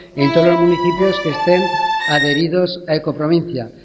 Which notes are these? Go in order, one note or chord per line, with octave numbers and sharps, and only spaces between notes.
E4
B5
D5
A5
A#6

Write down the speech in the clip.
en todos los municipios que estén adheridos a Ecoprovincia.